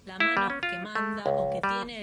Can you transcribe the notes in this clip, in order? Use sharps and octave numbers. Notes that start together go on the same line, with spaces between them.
E4
G3
C#4
F4
A3
C#2
G3